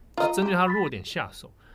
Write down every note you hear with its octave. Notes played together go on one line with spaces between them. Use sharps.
F4 D#5 A#5
G4
B5 A6 B6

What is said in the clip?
就针对他弱点下手。